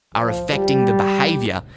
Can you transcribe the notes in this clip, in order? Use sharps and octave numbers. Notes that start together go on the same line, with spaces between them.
F3
G3